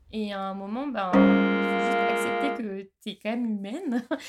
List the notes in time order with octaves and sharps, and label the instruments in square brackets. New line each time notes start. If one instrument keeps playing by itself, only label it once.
[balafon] G3 C#4 C5 [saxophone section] G#3 A#3 F4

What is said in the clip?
Et à un moment, ben, il faut juste accepter que tu es quand même humaine